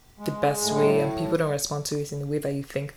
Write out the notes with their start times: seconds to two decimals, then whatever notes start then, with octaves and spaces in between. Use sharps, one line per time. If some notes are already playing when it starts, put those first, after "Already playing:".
0.19 G#3
0.61 A2